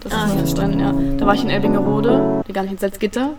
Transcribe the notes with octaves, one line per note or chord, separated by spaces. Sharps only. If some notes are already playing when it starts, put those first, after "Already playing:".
E2
C#3 E3
E2
C#3 E3
C#3
F#3 B3 D4
C#3
F#3 B3 D4
C#3
F#3 A3 E4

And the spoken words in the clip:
Das ah, ist nur ja, verstanden, ja. Da war ich in Elbingerode, gar nicht in Salzgitter.